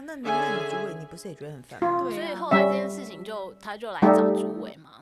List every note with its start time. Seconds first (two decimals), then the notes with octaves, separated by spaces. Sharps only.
0.25 D3 C#4 G#4 E5 G#5
1.82 F4
2.51 G3 C#4 E5
4.02 G3 A3 D#4 G4 A4